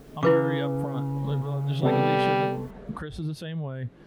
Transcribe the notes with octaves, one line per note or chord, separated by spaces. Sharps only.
C#3 E4 B4 D6
C3 G3 B3 A4